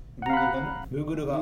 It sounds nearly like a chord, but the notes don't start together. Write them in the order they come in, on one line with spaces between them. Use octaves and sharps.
F#5 A#5 F5 B5 F#6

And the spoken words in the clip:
Google がね。Google が。